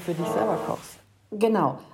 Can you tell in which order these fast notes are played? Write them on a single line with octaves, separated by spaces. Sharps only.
D#3 A3 A2 A#3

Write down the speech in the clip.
für dich selber kochst. Genau.